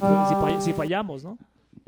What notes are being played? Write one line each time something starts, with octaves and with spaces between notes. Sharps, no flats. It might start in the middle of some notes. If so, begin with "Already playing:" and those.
Already playing: G3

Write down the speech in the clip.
si, si fallamos, ¿no?